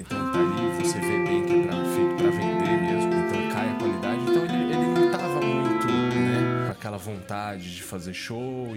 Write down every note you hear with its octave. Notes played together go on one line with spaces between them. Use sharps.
C4
F3
F3
F3
G4
F3
F3
C4
F3
F3
A3
F3
A3
G4
A3
B3
F4
B3
F4
B3
B3
F4
C5
A3
E4
B2
B2
E4